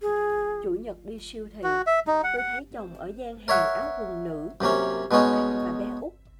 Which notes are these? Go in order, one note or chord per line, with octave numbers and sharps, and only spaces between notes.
G#4
F#4
E5
D#4
F#5
F#5
A#4 C#5 E5 F#5
F#2 C3 A#3 C#4
B2 G#3 B3 C#4 D#4